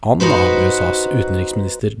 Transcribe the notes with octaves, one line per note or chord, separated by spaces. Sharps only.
D#4 F#4 B4 C5